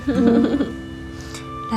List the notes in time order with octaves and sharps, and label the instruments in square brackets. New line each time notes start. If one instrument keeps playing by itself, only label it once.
[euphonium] A#3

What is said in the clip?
らしいです。